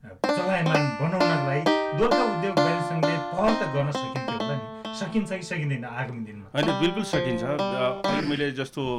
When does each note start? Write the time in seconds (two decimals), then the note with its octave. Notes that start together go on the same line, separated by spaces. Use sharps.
0.24 C4
0.29 D4
0.66 C4
0.75 D4
1.20 D4 F4
1.66 D#4 G4
2.11 D4 F4
2.57 D4 F4
3.03 D4 F4
3.48 C4 D#4
3.95 C4
4.16 C4
4.28 A#3
4.40 A3
4.85 A3
6.63 A3
6.68 G3
7.13 F3
7.59 G3
8.04 G3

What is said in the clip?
चलायमान बनाउनको लागि दोलखा उद्योग वाणिज्य पहल त गर्न सकिन्थ्यो होला नि? सकिन्छ कि सकिँदैन आगामी दिनमा? होइन बिल्कुल सकिन्छ। अहिले मैले जस्तो